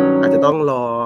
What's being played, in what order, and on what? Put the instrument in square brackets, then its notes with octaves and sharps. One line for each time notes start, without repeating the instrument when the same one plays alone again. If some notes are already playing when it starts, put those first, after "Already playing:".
Already playing: [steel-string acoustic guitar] G2 D#3 F#3 C#4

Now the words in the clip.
อาจจะต้องรอ